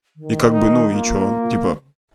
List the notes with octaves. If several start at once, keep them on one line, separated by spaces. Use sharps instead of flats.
D#3
D#4
A#3 F4